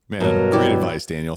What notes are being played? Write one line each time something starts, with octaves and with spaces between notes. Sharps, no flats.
G2 B2 F#3 A#4
E4 G4 D5